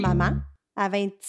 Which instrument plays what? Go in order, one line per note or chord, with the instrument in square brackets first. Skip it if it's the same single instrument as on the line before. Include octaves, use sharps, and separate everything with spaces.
[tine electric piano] C#2